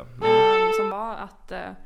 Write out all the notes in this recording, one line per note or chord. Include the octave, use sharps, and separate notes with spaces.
A4